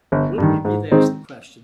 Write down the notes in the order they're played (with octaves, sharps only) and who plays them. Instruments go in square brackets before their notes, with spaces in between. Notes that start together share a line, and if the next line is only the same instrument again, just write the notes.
[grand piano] G1
G2 D#3
G#2
D#3 G#3 C4 D#4